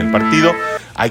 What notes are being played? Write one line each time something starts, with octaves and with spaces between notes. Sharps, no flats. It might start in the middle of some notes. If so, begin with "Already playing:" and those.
Already playing: A3 E4
A4
D#5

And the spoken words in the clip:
el partido. Hay